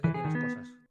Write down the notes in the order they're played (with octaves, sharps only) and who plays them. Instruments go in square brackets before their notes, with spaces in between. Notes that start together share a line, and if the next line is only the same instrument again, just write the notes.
[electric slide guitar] E3
G#4
D#3
B3